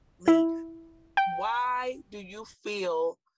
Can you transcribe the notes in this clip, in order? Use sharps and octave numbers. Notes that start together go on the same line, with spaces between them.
E4
G5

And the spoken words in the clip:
leave. Why do you feel